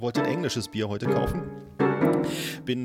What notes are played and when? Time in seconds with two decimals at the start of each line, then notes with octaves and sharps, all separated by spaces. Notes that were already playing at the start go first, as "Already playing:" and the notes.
0.15 A#3 D4 E4 A4
1.05 C#3 G3 A#3 C#4 G#4
1.79 C#3 G3 C#4 F#4 A4 A#4
2.01 D#3 F3 A#3 C4 D4 E4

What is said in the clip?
wollte ein englisches Bier heute kaufen. Bin